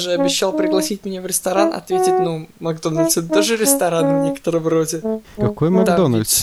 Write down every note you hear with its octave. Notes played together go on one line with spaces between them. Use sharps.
C#4
D#4
E4
F#4
E4
D#4
C#4
C#4
A3
G#3
A3